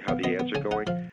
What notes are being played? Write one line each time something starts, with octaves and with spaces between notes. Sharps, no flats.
B3 F5
B3 D#5
B3
C#3 G#5
D#4 F#5
F3 F5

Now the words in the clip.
how the ads are going.